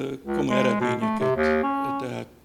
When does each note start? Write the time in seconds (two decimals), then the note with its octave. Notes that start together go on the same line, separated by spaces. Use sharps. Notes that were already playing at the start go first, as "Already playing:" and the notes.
0.25 C#2
0.50 G#3
0.81 B2
1.01 A3
1.20 C3
1.36 D#2
1.63 C#4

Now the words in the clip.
komoly eredményeket, tehát